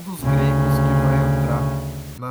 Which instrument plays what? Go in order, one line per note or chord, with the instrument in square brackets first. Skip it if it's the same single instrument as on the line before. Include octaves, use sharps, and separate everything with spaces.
[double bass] D2 C#3